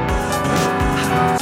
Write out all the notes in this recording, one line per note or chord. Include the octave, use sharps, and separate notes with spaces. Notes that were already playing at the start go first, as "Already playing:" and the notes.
Already playing: F#2 E3 G3 B3 A5
C#5
D5
F#2 E3 G3 B3
E2 B2 G3 B3 F#5